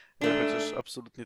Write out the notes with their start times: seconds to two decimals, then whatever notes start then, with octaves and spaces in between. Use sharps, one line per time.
0.21 G#2 A3 D4